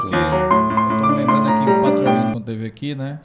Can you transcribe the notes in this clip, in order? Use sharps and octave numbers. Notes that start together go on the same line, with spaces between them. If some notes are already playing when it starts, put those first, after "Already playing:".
Already playing: D6
D#2
F#3
A2 C6
A2
C6
A2
D6
D4
A2 C6
A2 A#5
G3 A#5
D4
A2 G5